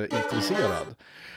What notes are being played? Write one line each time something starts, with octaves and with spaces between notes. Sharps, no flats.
C#4 A4 B4
F#2
G3 G#3
G4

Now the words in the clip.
intresserad.